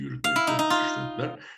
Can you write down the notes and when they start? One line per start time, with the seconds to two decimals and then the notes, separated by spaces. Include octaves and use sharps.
0.24 F5
0.36 E4
0.47 D#4
0.59 D#4
0.70 F4